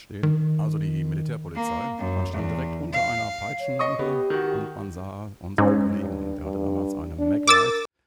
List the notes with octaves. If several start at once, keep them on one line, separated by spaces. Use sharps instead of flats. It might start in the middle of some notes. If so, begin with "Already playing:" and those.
D#3
A#3
F#2
E2
F5
C#5
D#5 C#6 D#6
B3 G4
D#3 F#4
G#2 C#4
G2
G2
D4
A#4 D6 E6 A6